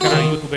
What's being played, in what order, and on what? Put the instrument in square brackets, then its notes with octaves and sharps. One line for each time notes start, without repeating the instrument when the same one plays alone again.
[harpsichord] F#4
F4
D#3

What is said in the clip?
canale YouTube